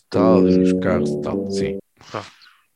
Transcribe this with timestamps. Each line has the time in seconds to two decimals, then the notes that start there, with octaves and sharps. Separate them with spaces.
0.14 F#2
0.86 D2
1.33 G2